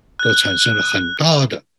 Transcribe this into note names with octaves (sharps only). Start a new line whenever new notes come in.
F#6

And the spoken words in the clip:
都产生了很大的